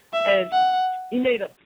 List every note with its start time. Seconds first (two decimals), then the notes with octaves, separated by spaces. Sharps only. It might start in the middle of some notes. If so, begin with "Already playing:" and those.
0.13 E5
0.53 F#5